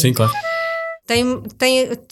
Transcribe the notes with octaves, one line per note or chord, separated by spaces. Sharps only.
D6
G#5
E5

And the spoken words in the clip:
Sim, claro. Tem, tem,